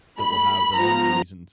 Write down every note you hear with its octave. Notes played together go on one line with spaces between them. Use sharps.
B5
F3 B3 A#5